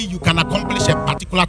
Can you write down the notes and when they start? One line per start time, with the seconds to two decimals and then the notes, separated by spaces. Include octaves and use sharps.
0.22 C#3
0.36 G3 B3
0.51 C#3
0.65 G3 B3
0.80 C#3 D#5
0.91 C#6
0.96 G3 B3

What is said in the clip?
you can accomplish a particular